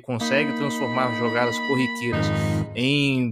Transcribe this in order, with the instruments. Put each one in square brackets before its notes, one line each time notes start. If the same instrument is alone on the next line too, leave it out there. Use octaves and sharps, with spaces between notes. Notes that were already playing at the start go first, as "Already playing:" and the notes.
[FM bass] A#3 [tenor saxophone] D#4 [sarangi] B5
[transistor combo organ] F2 G#2 D#3 [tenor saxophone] D#4